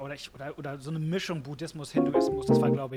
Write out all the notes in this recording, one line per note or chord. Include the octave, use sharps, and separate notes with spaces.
B3 C#4 F4 F#4 C#5
C#4 E4 F4 G#4 C5
C#2 G4
C3 A3 B3 D#4 G4 A#4